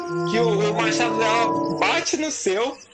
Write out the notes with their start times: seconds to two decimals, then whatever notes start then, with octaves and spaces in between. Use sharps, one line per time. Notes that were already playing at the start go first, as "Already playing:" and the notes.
Already playing: F4
0.08 E3
0.31 E3
0.55 A2
0.74 F4
0.78 D3 E4
1.01 F#2
1.25 F#2
1.47 D3
1.70 D3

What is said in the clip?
que o, o machado dela bate no seu,